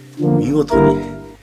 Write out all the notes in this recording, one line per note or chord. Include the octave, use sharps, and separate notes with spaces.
D3 F3 A#3
D3 G3 A#3 E4 A#4